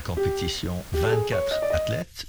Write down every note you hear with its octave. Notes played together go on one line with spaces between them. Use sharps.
G4
G4
A4
G#4
C#5
D#5
D5
D#5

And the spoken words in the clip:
compétition 24 athlètes